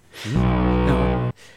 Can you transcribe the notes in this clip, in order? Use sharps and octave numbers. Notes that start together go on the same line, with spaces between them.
B1